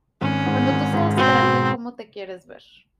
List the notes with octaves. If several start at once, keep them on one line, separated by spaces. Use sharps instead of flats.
G#1 C#4
G#2
G#1
G#2
B2 C4
B2